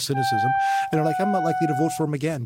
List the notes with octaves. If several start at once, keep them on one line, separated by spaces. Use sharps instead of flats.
G5
F#5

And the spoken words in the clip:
cynicism and are like, I'm not likely to vote for him again